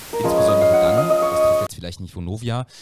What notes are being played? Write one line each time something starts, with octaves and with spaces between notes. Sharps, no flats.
A#4
F3 G#3 C#4 B4
C#5
D#5
F5
F#5
F5
D#5
D#5
C#5